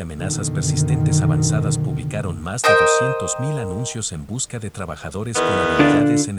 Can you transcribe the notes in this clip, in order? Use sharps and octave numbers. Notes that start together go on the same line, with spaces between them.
F#1 B2 D3 D#3
A#4 C5 D#5 G5
E2 D#3 B3
D3 D4 F4